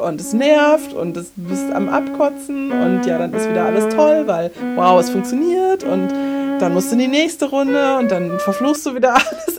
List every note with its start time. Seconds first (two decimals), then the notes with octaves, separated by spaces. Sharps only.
0.21 C#4
1.46 C#4
2.70 B3
3.33 A3
4.57 B3
5.81 C#4
7.67 B4
7.99 C#5
8.30 D5